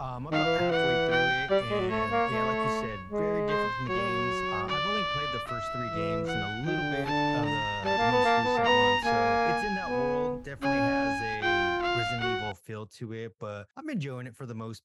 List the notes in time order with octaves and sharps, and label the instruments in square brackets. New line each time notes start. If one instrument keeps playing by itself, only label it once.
[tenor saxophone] D#3 [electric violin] F5
[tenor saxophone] E3
F3
[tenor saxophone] E3 [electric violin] F#5
[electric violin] G5
[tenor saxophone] G3 [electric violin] D5
[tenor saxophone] G#3
F#3
[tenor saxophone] A3 [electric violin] C#5
[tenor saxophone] A#3
A3
G#3
[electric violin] C5
[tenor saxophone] F#3 [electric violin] C#5
[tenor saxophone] G3
F#3
[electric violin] D5
E5
[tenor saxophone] E3
[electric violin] F#5
[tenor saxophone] D#3 [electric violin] G5
[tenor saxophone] D3
C#3
[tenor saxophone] D3 [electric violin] A5
[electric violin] A#5
[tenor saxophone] G3 [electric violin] A5
[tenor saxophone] A#3
B3
A#3
B3
A#3
[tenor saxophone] B3 [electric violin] A#5
[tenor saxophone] A#3 [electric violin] G#5
[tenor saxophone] B3
[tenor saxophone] C#4 [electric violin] G#5
[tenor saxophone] F4 [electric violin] G5
[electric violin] F5
[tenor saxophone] F#4 [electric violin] F#5